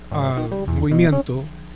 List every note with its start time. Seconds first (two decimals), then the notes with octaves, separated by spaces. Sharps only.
0.11 G#1
0.37 D#3
0.52 G3
0.68 E2
0.91 B2
1.12 C#4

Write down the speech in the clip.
al movimiento,